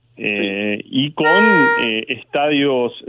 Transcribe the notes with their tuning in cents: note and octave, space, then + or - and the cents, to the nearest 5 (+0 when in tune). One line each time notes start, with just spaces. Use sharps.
A#4 +10